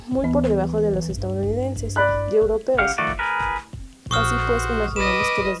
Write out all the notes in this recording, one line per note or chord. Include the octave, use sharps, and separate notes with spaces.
D2 E3 B3 B5
G2
D5 B5 F#6
C#3 G4 F5 F#5 F6
D#3 F3 A3 F#4 D5
G#4 A#4 B4
A#1 F#4 C5 C#6 D#6 F6
B4 D#5 D6 E7